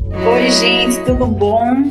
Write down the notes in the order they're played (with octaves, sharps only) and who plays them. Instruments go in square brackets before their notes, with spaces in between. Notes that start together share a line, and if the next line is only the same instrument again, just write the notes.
[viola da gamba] F#3 E4 F#4 [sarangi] D#5